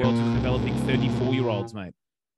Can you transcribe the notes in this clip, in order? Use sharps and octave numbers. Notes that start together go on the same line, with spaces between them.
A#2 A#3
C2
C2
A#2